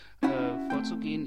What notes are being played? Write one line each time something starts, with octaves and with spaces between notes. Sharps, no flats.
C#4 D#4 E4 F#4 F#5 B5
A3 C4 G5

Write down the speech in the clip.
äh, vorzugehen.